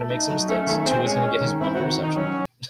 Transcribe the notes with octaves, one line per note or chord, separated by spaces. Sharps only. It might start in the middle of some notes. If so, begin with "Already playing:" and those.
Already playing: A3
D#4
F#3
A3 C#4
D#3 A3
C4 G#4
G#3 C#4
C#4
D#3
C4 E4
F#4
D#3
D#3 D#4
F#3 C#4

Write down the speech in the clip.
to make some mistakes. Tua is going to get his one interception,